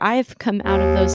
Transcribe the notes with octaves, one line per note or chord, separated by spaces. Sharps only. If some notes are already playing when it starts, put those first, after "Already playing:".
D#2